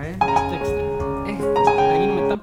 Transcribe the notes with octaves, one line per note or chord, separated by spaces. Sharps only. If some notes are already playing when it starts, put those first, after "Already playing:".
C#3 G#5
A#5
G#5
G#3 C#4
C#3
G#3 C#4
A#5
G#5
C#3 G5
G#3 C#4